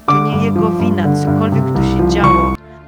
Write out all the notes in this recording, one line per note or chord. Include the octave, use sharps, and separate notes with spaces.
D3 D6
G2
F3
G2
D3
G2
C3
C2
F3
C2 C#6